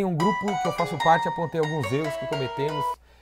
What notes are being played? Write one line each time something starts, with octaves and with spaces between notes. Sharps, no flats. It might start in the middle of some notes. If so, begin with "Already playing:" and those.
B5
F#5
D5
G#4
A#5
A#5
C#5
E4
A#4
B4